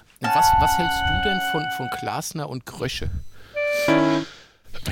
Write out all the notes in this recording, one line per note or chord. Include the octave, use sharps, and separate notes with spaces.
C#4 F#5 A5
D5
D#3 C#4 E4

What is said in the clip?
was, was hältst du denn von, von Glasner und Grösche? Da